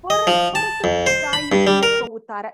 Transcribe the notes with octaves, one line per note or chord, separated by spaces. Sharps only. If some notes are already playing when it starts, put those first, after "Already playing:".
D#5
F3
A5
F2
C5
B5
G2
G3
A#4